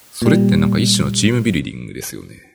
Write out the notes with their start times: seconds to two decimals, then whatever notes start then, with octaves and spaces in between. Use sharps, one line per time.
0.22 A#2 G3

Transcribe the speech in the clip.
それってなんか一種のチームビルディングですよね。